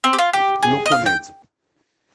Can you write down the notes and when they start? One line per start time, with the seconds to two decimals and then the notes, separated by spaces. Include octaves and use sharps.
0.04 C4
0.13 G4
0.19 F4
0.33 G4
0.63 G#4
0.86 D#5
0.92 F5
1.06 G5